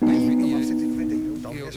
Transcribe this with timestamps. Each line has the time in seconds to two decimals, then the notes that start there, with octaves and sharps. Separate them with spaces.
0.02 B3 D#4